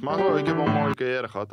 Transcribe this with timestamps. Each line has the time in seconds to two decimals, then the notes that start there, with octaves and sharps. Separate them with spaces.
0.10 G3
0.18 G4
0.28 D3
0.47 E3
0.66 A2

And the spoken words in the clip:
Maar ik heb wel een mooie carrière gehad.